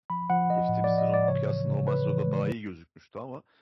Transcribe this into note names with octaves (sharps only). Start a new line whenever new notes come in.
F3 B5
F3 F#5
F3 D#5
A2
F3 D5
D#5
A2 D5
C#3 C#5
E3
C#3
C#3 B4
E3
G#3